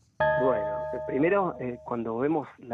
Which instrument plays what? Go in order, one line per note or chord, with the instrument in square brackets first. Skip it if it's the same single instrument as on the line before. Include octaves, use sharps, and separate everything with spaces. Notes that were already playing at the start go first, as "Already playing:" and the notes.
[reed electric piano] D2 D#5 A5 G#6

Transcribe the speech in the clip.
Bueno, eh, primero, eh, cuando vemos